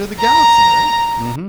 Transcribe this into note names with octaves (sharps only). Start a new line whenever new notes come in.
A#5